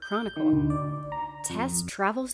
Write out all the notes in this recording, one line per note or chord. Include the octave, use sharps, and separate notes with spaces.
G6
D#3
D2
D5
A#5
F2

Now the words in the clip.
Chronicle. Tess travels